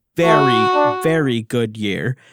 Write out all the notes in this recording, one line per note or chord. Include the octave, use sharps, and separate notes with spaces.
A3 F#4
D4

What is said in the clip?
very, very good year.